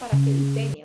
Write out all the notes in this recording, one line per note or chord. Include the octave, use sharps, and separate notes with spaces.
C#3